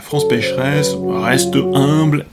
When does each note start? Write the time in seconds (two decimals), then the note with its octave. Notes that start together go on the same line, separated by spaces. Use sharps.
0.12 F#2 C#3 F#3 A4
0.42 C5
0.72 B4
1.02 F#4
1.32 F4
1.62 F#4